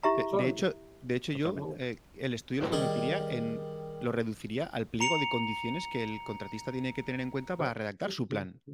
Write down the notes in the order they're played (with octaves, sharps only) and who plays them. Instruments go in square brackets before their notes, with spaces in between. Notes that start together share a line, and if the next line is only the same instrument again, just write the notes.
[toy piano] E4 G4 E5 A#5
[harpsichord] D#3 G3 G#4
[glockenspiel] A#5 C#7 F7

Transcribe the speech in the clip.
De, hecho, de hecho yo eh, el estudio lo convertiría en lo reduciría al pliego de condiciones que el contratista tiene que tener en cuenta para redactar su plan.